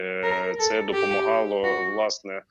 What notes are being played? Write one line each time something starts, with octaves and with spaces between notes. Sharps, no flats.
A#4
A4
G4
F#4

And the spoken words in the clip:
Це допомагало власне